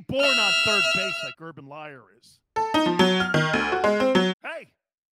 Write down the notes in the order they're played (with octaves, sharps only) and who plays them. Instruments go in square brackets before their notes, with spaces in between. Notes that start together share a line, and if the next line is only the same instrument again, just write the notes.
[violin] E5 F6
[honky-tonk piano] A4
D#4
F3
F#3
F6
D#3
D2
F#4
G#3
C4
F#3